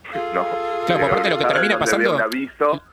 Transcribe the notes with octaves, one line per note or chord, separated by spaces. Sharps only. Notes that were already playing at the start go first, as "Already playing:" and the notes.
F4 G#4 A4 F5
F6 F#6 G#6